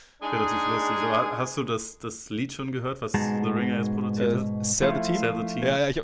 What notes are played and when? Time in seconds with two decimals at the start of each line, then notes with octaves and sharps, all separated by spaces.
0.22 G#3 D4 D#4 G#4
3.14 G#2 B2 G#3 G#4 A5 A#5
4.82 F3 A3 E4 F4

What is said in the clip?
relativ lustig. So, hast du das, das Lied schon gehört, was The Ringer jetzt produziert äh, hat? Sell the Team? Sell the Team. Ja, ja, ich, ja.